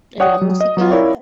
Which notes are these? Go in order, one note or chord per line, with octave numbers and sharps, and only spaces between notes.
C#5 D5 F#5 G5 D#6
F#3
D#5
F#3 F4
E4 A#4 C#5 D5 F5